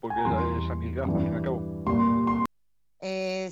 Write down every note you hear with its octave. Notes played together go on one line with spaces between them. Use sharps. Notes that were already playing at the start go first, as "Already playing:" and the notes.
G#5
A#5
E2 E3 G3 C6
G2 E3 G3
A#2 G3 C6
C6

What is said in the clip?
porque es sanidad, al fin y al cabo. Eh,